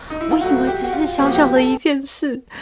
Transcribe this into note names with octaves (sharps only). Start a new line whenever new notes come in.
D#4
E4
F4
A2 F#3 A3 F#4
G4
F#4
F4
F2 C3 F3 A#3 G4
F#4
G4
A4